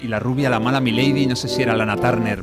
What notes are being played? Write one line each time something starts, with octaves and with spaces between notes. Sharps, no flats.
D3 G3 C4 E4
E2 B2 G3 D4
E2 B2 G3 D4
F3 B3 F4 A4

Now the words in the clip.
y la rubia, la mala Milady, no sé si era Lana Turner,